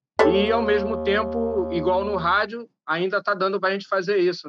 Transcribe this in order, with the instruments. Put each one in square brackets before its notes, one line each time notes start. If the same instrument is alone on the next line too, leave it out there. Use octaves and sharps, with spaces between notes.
[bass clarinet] D#2 [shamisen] G4 A4 C#5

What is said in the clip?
e ao mesmo tempo, igual no rádio, ainda está dando para a gente fazer isso,